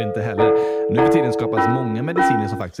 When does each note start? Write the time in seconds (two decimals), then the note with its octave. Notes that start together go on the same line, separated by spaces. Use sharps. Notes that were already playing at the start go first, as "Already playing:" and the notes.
Already playing: A4 C5 F5
0.38 E4 A4 D5 F#5 A#5
0.97 E4 A4 D5 F#5 A#5
1.57 C#4 F4 A#4
2.16 C#4 F4 A#4